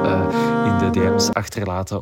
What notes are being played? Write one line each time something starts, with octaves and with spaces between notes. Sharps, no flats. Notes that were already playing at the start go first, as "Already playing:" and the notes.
Already playing: G2 D#3 A#3 C#4 G4
C3 D#3 A#3
G#2 G3 A#3